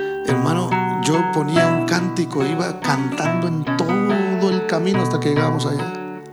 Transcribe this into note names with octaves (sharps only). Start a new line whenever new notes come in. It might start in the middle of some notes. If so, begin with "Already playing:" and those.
Already playing: G4
B2
F#3
F#3
B2 E4
B2
F#3 F#4
F#3 B3
C#4
D4
B2 E4
B2 C#4
B3
F#3 A3
F#3
B2
B2
F#3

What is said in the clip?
hermano, yo ponía un cántico, iba cantando en todo el camino hasta que llegábamos allá.